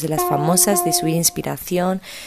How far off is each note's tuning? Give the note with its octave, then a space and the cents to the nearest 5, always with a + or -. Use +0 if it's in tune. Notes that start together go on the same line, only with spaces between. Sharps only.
F4 +35
F4 +15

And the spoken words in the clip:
de las famosas, de subir inspiración,